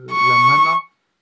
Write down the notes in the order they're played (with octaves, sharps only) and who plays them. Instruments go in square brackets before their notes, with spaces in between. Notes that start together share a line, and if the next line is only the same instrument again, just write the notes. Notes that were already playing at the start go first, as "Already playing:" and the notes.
[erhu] C#6